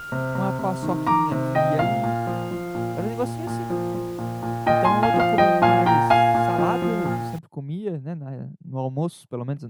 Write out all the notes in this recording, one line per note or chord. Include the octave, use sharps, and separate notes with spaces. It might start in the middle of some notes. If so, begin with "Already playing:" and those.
Already playing: F6
C3
C3
C3
D#3
D#3 A#5 D6
C3
C3 D#5 G5
A#2 F5
A#2
F3
F3
A#2
A#2
A#2
A#2
F3
F3
A#2
A#2
A#2 D#5 G5
G#5 C6
A#2
F5 G#5
F3
F5
F3 D#5 G5
A#2 F5 G#5
A#2 G5 A#5
A#2 F5 G#5
A#2
F3
F3
A#2